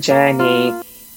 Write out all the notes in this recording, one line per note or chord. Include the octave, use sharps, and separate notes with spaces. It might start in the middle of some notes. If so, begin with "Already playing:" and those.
A#3
F4